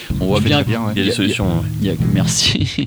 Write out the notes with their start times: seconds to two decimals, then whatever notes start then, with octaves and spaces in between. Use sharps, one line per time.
0.10 G1 C#2 F#2 A2
0.29 F#2 A2 C#3 G#3
0.67 A#2
1.41 D2 A2 D#3
1.99 A1 B2 E3 G#3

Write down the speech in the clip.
On voit bien. bien, ouais. il y a Il y des a- solutions ouais. il y a- merci.